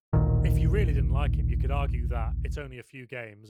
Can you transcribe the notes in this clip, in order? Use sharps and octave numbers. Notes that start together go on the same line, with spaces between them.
A1 D2 A#2 D#3